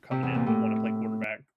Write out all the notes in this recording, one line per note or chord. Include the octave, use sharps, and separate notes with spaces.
C3
E2
A#2
A2